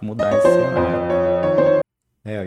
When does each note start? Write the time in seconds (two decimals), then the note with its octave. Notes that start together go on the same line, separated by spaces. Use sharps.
0.19 D#5
0.31 C#5
0.44 F3 C5
0.61 F3
0.77 F2
0.94 F2
1.09 F3 C#5
1.26 F3
1.43 D#3 C#5
1.58 D#3 C5
1.66 C#5